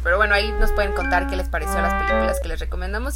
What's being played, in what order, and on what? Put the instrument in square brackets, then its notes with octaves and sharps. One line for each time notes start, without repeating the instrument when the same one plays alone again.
[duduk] G#4
[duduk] C#4 [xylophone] G6 D7
[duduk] G3 [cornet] G4
[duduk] A3 [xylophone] C#5 B6